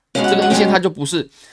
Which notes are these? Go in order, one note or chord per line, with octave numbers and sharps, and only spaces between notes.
B2 G#3 C#4 F5
F#5
F#5
B2 G#3 C#4 G5